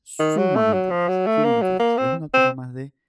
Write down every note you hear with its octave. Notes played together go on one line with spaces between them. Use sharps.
D#3
F#3
A3
F#3
F3
F#3
A3
A#3
F#3
A#3
C4
C4